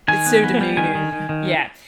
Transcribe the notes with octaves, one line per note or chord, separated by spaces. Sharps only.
D#3 G#5
B3
B3
G3
D#3 G#5
D#3
D#3
D#3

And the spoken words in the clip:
It's so demeaning. Yeah.